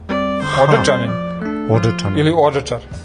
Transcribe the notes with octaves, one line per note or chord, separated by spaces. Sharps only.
G3 C4 D5
D3 C5
G3 C4
F3 D5
A3 D4 A4
F3 F4